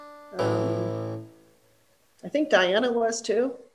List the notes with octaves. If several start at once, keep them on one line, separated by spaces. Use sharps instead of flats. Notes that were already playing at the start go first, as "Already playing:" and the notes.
Already playing: D4
A1 A2 E3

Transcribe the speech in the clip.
Um, I think Diana was too.